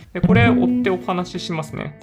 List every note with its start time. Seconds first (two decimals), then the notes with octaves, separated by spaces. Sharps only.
0.23 F3
0.29 F#3
0.35 A#2
0.40 G#2
0.46 B3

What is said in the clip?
でこれ、追ってお話ししますね。